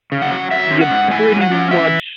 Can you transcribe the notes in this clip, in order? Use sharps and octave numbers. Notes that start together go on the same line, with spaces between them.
C#3
F#5
F#3
F#3 E5
C#4
F#5
G#2
E4 G#5
F#3
F#5
C#4
E3 E5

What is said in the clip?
you're pretty much,